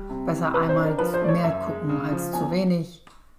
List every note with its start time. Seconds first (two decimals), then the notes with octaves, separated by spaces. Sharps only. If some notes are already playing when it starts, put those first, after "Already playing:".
Already playing: G3
0.09 C3
0.31 E3
0.54 C3 B4
0.69 C5
0.76 D4
0.84 A#4
0.98 F3 B4
1.14 C5
1.22 A3 D5
1.29 C#5
1.44 F#2 E5
1.67 G#3
1.89 C#3
2.11 F3
2.33 E2 G#5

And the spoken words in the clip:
Besser einmal mehr gucken als zu wenig.